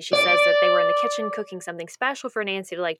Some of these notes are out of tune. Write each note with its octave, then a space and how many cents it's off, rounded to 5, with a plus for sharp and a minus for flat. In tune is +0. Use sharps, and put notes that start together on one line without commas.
D5 -5